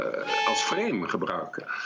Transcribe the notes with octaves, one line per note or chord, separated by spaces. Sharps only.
A4 G#5